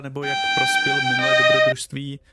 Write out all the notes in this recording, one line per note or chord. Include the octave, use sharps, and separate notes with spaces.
G5
D#5